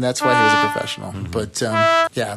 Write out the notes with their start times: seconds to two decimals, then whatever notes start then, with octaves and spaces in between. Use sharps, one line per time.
0.22 D4
1.73 E4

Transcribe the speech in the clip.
that's why he was a professional. But um, yeah,